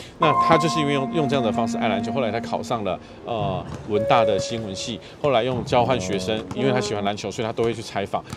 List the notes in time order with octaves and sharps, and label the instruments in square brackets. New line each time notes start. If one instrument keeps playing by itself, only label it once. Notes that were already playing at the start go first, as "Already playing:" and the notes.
[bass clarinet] A#3 [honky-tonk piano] C6
[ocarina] C#5
[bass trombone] F#2
G#3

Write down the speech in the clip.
那他就是因为用用这样的方式爱篮球，后来他考上了呃。文大的新闻系，后来用交换学生，因为他喜欢篮球，所以他都会去采访。